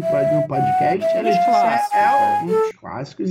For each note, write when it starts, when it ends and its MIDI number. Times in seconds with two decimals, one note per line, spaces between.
0.02 0.44 76
0.53 0.92 78
1.01 1.23 76
1.23 1.71 77
1.72 1.86 80
1.91 2.37 80
2.49 2.63 69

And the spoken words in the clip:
no podcast. Um a Letícia clássicos, é né? um dos clássicos.